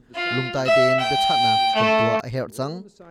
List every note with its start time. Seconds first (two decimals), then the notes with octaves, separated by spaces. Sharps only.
0.15 F4
0.66 E5
1.00 G5
1.75 A3